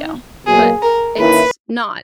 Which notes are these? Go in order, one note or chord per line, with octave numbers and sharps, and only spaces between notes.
B2 F#3 A#3 G#4
A#4
D#3 A#3 C#4 E4 B4